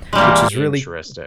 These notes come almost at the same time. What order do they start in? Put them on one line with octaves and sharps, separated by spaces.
G#3 G3 A#3 E3 A#2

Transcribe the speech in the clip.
which is really Interesting.